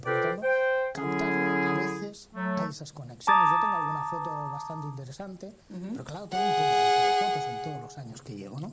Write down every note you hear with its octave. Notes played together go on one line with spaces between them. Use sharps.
F4 A4 B4 C5 D5 G5
C5 G5
D3 F#3 C#4 E4 G#4
F#3 A3
A5 A#5 D6 D#6 G#6 A6
G#4 F#5